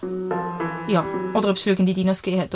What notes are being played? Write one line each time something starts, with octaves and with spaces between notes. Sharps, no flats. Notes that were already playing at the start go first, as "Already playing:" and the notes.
F#3
F3
E3
G3
F#3